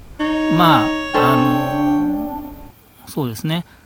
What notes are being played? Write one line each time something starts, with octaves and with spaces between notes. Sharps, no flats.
D#4 C#5
C#4 D4 A4 C5 G5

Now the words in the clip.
まあ、あのー、そうですね、